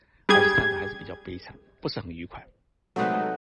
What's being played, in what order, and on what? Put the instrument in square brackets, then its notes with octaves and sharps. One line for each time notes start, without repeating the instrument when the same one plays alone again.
[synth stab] G3 G4 G#4 G#6
[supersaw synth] C3 G#3 A3 [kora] F#3 D#4 B4